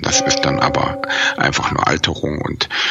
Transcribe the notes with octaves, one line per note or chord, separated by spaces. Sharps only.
C#4 C5 C#5 G5
F#5 B5 E6